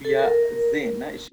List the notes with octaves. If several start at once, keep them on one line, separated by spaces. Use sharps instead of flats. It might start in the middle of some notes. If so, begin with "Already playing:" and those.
A4
A#4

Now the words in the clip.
wir sehen. Ne? Ich,